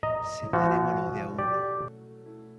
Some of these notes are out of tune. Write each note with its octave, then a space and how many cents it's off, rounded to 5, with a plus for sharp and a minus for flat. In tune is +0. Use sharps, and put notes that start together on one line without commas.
D#5 +0 A#5 +0
F3 -35 F#4 +0
G4 +0 D5 +0